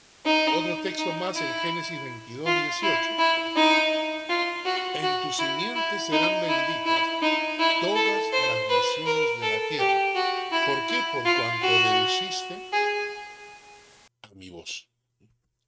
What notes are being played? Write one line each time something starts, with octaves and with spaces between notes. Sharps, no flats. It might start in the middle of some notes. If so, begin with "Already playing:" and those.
D#4
D#4
E4
F4
E4
E4
D#4
F4
F#4
F#4
E4
E4
D#4
E4
E4
D#4
E4
A4
C5
B4
A#4
A4
G4
F#4
E4
E4
F4
F#4
G#4